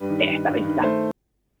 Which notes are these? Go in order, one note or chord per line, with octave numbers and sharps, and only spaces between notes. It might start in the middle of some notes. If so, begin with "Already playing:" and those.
Already playing: G2 G3 B4
D#3
D#3
G2
D#3
A3 C5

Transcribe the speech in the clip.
tehtävissä.